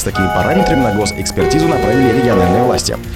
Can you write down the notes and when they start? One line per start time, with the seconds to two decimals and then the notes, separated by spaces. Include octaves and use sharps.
0.15 G#3 F#5 D#6 F#6 C#7
0.55 B4 C5 G#5
1.06 C#7
1.40 F#4 G4 B4
1.79 A#3
2.31 F#2 B2 A#4 B4 G5 C#6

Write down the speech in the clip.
с такими параметрами на госэкспертизу направили региональные власти.